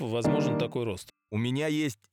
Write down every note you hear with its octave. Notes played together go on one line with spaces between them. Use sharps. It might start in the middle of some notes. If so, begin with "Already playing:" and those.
D#3 G3 A#3 D4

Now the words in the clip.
возможен такой рост? У меня есть